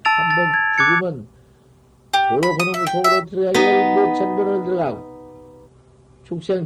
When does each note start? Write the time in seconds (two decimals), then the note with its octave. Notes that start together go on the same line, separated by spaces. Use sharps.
0.05 A5 E6 A6 D7 F7
0.30 A6
0.54 G#6
0.78 D6 F#6 G#6 C#7
2.13 G4
2.43 B5
2.60 D#6
2.74 E5
2.87 G5
3.04 E5
3.54 B3 D#4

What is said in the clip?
한번 죽으면 도로 그놈 속으로 들어가기를 몇천 번을 들어가고, 축생